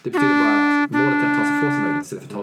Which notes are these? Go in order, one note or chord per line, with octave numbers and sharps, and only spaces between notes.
F#4
D4
D4